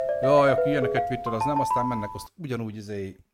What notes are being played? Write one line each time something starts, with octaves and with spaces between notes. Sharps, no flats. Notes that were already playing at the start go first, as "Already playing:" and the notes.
Already playing: C5 E5
D5
E5
F5
E5
B4
G#4
F5
C6
A5
A5
B5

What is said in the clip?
jaj, aki ilyeneket twittel, az nem, aztán mennek, azt ugyanúgy izé